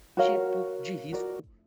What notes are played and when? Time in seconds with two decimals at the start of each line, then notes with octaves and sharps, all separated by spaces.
0.17 F#4 A#4 C#5 F5
1.12 F#4 A#4 D5